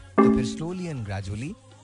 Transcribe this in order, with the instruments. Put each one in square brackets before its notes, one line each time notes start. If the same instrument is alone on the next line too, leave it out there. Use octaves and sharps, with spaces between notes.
[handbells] A3 C#4 G4